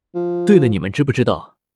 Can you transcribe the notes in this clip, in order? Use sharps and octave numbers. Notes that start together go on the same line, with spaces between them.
F3